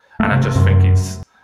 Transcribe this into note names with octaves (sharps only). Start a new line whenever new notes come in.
A3
C3
C3
F#2